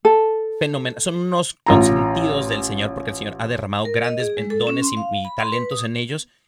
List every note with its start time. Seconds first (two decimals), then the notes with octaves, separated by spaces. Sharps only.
0.05 A4
1.66 A1 F4 A#5
3.85 A#4
4.04 D#5
4.20 G#4
4.37 G#3
4.50 A4
4.67 C#4
4.82 C6
4.97 F5
5.25 B5
5.40 C6
5.52 B4
5.71 D#6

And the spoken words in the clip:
fenomenales, son unos consentidos del Señor, porque el Señor ha derramado grandes dones y, y talentos en ellos.